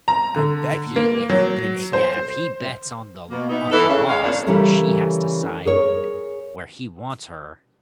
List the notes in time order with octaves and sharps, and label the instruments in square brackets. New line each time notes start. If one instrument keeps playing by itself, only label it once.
[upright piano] A#5
D3
A#3
F#3
C5
[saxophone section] B2 A#3
B3 D#4 E4
E3 A4
C#3
G#3 C#5 F5
F2 A2 C#3 A#3 D4 A#4
[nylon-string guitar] C#3 E3 G3 A3 C#4 A#4
G#4 A#4 C#5